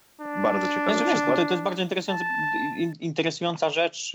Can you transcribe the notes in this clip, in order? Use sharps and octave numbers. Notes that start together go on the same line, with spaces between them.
D4
A5